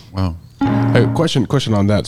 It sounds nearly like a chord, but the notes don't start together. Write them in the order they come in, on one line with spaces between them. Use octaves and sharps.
C#4 A#2 G#3